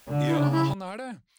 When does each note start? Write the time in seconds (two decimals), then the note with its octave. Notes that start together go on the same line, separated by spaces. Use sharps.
0.08 D3
0.27 E4
0.37 C#3 D4
0.51 E4